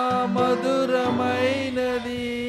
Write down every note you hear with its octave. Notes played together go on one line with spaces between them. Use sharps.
G3
F3 B3 F4 B4
G2 B2 A4